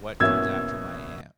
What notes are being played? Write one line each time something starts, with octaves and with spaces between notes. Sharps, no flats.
B2 A#3 C#4 E4 E6 G#6